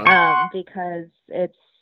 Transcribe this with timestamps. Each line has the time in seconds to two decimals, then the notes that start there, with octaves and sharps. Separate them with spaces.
0.07 C#6
0.11 F#5
0.15 C6